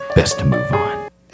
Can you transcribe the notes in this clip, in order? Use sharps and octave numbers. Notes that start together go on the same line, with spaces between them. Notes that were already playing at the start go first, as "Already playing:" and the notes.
Already playing: C#5
D5
C#5
D5
G#4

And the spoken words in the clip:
Best to move on.